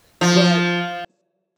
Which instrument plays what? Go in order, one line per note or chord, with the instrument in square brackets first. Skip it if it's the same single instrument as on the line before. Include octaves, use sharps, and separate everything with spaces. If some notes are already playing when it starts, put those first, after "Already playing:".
[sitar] F3